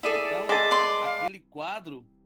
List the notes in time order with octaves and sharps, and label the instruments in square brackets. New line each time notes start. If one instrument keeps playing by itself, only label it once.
[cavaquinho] E4 G#4 A4 [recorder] D5
[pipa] G#3 A5 [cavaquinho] E5 [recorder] D6
[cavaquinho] B4 D5 C6
[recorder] F5